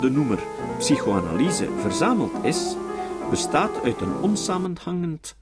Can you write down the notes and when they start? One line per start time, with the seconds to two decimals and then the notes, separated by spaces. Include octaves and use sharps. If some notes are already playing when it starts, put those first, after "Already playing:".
Already playing: C#3 E3 G#3 A4
0.14 G#4
0.36 G#4
0.58 B2 F#3 A3 G#4
0.69 A#4
0.81 B4
0.92 C5
1.02 B4
1.13 C5
1.24 C#5
1.35 G#4
1.46 D3 G3 A#3 G#4
1.68 F4
1.78 E4
1.90 E4
2.33 F3 G#3 C#4 F#4
2.44 F#4
2.54 F4
2.66 F#4
2.77 G4
2.88 G#4
2.98 F#4
3.10 F4
3.21 F3 A3 D4 E4
3.32 F4
3.43 F#4
3.49 G#4
3.54 G4
3.65 G#4
3.75 A4
3.86 G#4
3.97 G4
4.08 C3 E3 G#3 C#4